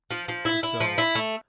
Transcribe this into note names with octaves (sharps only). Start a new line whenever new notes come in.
F3
F3
E4
E4
F3
E4
A3